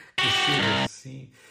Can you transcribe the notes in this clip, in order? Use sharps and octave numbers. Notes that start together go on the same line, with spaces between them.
F#4 G4
C2 G2